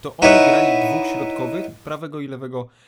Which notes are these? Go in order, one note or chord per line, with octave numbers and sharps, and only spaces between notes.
D#4 E4 B4 C#5 F#5